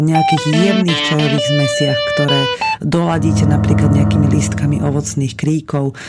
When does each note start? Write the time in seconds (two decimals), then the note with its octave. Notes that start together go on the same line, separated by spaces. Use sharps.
0.15 G5
0.37 B4
0.53 A3
0.89 D3
1.19 A3
1.38 D5
2.29 B4
2.62 A5
3.10 E2 G#2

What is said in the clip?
nejakých jemných čajových zmesiach, ktoré doladíte napríklad nejakými lístkami ovocných kríkov,